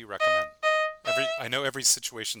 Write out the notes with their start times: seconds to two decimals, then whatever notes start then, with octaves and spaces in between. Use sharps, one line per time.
0.20 D#5
0.63 D#5
1.05 E5